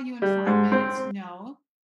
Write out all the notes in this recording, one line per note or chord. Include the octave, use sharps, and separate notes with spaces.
G3
G#2
C4